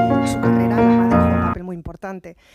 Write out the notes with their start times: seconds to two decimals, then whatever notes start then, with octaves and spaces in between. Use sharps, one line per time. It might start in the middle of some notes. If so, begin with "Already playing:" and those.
Already playing: A#2 F5
0.10 C#4
0.43 A#2
0.78 A#3
1.11 F2